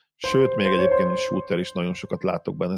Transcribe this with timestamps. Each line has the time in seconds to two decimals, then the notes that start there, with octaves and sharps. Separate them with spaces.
0.24 C5
0.66 C5
0.79 C#5
0.91 C5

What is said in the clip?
sőt, még egyébként, shooter is nagyon sokat látok benne.